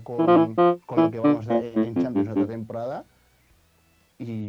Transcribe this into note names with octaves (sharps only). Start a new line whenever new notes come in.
E3
F3
E3
F3
E3
D3
A#2
A2
F2
G2
G2